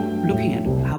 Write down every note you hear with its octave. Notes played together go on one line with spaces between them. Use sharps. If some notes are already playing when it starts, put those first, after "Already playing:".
Already playing: G2 F#3 A3 G5
A2 F#3 A3
C2 C3 G3